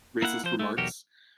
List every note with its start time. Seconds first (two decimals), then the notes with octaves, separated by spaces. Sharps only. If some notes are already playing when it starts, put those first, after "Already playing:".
0.22 A#3 E4 F#5
0.44 F3 C5
0.59 G#3 A3
0.77 B1 E2 F#4 G4 A#4